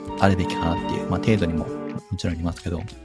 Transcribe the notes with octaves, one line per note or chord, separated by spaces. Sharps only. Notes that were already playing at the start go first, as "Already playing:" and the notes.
Already playing: D3 G3 A#3 D4
A#5
A#5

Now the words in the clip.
あるべきかなっていう、まあ程度にももちろんありますけど、